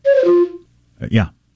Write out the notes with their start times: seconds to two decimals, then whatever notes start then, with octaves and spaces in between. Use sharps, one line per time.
0.06 C#5
0.15 C5
0.25 F4